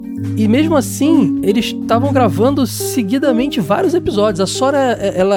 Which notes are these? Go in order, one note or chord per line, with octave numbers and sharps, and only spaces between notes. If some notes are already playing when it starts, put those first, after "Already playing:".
Already playing: G3 A#3 C#4
G#2
G3
C#4
A#3
G#2
G#3
G4
D#4
D#3
G#3
G4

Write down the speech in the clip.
E mesmo assim, eles estavam gravando seguidamente vários episódios. A Sora, é, ela,